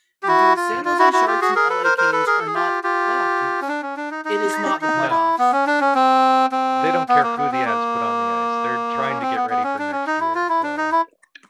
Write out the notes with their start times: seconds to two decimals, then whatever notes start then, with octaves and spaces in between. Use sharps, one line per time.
0.23 G4
0.28 E4 F#4
0.57 F4
0.85 F4
0.99 E4 F#4
1.13 E4 F#4
1.27 F4 G4
1.41 F#4 G#4
1.55 G#4 A#4
1.70 A4 B4
1.84 A#4 C5
1.98 A#4 C5
2.12 A4 B4
2.27 G#4 A#4
2.39 A4
2.47 G#4
2.55 F4 G4
2.83 F4 G4
3.62 C#4
3.68 D4
3.82 C#4
3.97 D4
4.11 D#4
4.25 D#4
4.81 D#4
5.10 E4
5.39 B3
5.52 C#4
5.67 D4
5.81 C#4
5.95 C4
6.52 C4
7.09 B3
7.23 A#3
7.37 B3
7.52 C4
7.65 A#3
9.09 C#4
9.22 C4
9.36 B3
9.50 B3
9.64 C#4
9.79 D4
9.92 C#4
10.07 D#4
10.21 E4
10.35 F4
10.49 E4
10.63 D4
10.77 D#4
10.92 E4